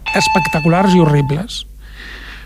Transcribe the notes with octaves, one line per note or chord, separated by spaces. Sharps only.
A5